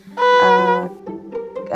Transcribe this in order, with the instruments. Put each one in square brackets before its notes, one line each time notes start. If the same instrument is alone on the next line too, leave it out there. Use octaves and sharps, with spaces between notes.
[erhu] B4